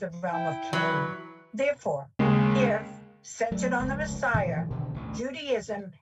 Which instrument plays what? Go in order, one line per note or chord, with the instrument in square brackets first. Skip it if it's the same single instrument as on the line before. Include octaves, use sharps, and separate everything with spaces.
[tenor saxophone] E4 [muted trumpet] G5
[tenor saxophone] E3 [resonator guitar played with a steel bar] F#3 [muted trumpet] B4
[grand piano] D#2 G#3 [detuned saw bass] C#3
[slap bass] F#3 A3
F1 C#2
A#2 E3 F3
B2 D3 D#3
A1 D2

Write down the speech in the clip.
the realm of Cain. Therefore, if centered on the Messiah, Judaism